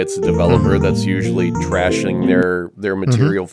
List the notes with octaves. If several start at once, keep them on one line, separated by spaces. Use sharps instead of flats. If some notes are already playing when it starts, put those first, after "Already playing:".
Already playing: G4
E2 E3 A3 A4
A#4
D5
E2 D3 G3 A#3 C5
A4
G4
A#4
A2 G3 A#3
A#2 F3 A#3
A4
E2 D3 F3 A#4
C5
C3 E3 A3
C3 G3 A#3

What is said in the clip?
It's a developer mm-hmm. that's usually trashing their their material mm-hmm.